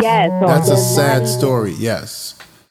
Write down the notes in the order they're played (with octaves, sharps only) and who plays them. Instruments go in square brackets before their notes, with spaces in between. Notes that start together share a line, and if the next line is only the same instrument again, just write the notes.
[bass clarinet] E3
F#3
E3
B2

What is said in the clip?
Yes. So That's a sad even, story. Yes.